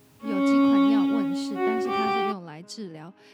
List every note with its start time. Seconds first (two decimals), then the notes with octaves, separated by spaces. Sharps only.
0.25 C#4
1.56 F#4
1.88 G4